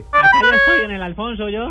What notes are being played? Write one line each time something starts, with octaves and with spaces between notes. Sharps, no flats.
D5
G5
B5
B4
C#5